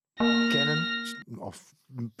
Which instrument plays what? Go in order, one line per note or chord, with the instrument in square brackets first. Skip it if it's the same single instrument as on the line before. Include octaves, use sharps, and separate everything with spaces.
[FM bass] A#3 [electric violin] F6 A#6